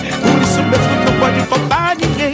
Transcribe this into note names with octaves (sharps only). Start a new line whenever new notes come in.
G#2 F#3 F5
D#5
F5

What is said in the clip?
Por isso mesmo não pode faltar ninguém.